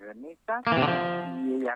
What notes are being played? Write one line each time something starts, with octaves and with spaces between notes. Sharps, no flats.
A#3
E3
C3
D3
F3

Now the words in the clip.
remesas y la